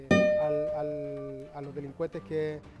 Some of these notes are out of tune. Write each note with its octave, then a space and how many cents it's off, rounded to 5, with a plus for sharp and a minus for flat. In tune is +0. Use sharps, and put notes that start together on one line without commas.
D#5 -45